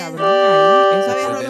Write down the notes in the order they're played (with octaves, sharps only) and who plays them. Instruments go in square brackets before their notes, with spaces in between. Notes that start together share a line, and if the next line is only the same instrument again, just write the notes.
[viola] G4 D5